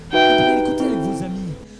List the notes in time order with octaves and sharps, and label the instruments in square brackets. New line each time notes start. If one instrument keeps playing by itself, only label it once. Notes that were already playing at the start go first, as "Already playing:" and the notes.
[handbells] D#4 F#4 B4 E5 [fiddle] G5
[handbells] D#4 G4 B4
C4 E4 A4